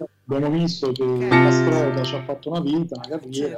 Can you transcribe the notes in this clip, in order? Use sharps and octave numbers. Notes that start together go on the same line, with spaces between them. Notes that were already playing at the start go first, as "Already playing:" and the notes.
C3 F4 A5 A#6 C#7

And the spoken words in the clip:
Abbiamo visto che Ok. Mastrota ci ha fatto una vita, una carriera.